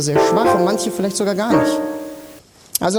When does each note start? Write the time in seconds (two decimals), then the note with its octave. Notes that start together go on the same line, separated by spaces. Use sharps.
0.15 E4 G4 A4 C5 D5
0.45 F4 C5 G5
1.50 D4 D#4 A#4 C#5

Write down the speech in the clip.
sehr schwach und manche vielleicht sogar gar nicht. Also